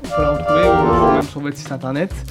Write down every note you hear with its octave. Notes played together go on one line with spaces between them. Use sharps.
E2 D5 F5
E2
E2 D5 F5
E2 G4 A#4
A#3 F4 A4
A#3 E4 G4